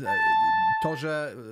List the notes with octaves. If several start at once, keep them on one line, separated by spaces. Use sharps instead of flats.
A5